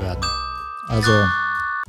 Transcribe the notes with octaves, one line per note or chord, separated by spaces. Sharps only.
D6 D#6 G6 E7
C#6 D6 F#6 A6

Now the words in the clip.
werden. Also